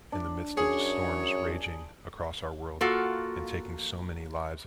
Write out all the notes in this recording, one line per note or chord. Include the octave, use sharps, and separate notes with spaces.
D4
F#2 G#4 C#5
A#3 F4 F#4 A4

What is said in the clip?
in the midst of just storms raging across our world and taking so many lives,